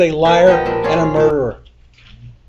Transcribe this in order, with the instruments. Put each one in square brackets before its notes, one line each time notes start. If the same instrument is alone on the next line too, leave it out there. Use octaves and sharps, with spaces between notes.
[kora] A#3 D4 D#4 B4
F3 B3 G4 D#5
A#2 D4 A#4
F4 G#4 C#5 D5
A#2 D4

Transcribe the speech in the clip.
a liar and a murderer.